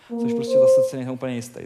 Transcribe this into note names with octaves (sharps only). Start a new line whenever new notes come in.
A#3
C5